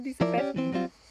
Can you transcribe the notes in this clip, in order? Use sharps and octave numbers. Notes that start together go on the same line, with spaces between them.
F3 E4 A#4 D5
C#4 G4 D5
E3 C4
F#3 G3 C4 F4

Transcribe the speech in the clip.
diese Betten.